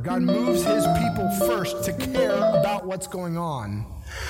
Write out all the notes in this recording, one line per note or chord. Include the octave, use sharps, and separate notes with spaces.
B3
F3 D5
F4 D5
D4 E5
E3 F5
A2 F5
G3
F4 D5
F3
A2
C4
F3 C5
D5
A3
E5
F3 D5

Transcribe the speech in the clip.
God moves his people first to care about what's going on.